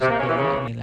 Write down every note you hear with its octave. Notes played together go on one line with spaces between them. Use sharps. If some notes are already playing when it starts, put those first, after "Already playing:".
C3
A#3
C#4
E3
C#3